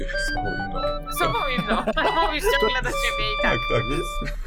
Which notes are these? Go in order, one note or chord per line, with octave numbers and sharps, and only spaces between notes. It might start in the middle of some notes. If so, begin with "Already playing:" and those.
Already playing: C#5
A6
D5 G6
F#5
F#6
G5
E6
D5
E6
D6
C#6
D6
B5
B5
C#5 D6
C#5
D5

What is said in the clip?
sobą i mną. Sobą i mną. Mówisz ciągle do siebie i tak. Tak, tak, więc,